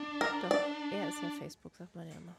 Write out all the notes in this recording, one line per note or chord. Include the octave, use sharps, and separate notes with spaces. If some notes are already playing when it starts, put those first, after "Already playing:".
Already playing: D4
A#4
D5